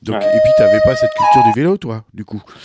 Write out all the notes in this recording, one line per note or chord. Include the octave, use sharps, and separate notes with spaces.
D#5
B5
G#5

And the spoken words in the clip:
Donc, Ouais. et puis, t'avais pas cette culture du vélo, toi, du coup?